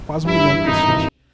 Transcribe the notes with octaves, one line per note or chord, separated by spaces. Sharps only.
G2 E4
E3
G#1 D#4
G#1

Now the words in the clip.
Quase um milhão de pessoas